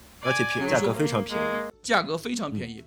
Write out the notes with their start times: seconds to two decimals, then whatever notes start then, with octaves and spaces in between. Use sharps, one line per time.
0.22 D5 G#5
0.60 F#3
0.94 A#3
1.30 G#3 A#3